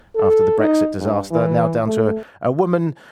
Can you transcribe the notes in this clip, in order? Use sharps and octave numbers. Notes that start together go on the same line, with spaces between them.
A4
D#4
G2
E3
A3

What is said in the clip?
after the Brexit disaster. Now down to a, a woman